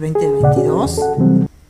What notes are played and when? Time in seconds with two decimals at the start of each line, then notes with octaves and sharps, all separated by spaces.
0.15 G#4
0.40 D#2 A#2 C#3 D5 F#5
0.56 C#4 F#4 G#4
0.86 E2
0.98 A4 F#5
1.17 C3 E3 F#3 G3 C4